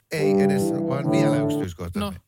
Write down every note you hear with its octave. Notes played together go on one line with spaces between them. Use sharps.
G2 G3
E3
A2 D3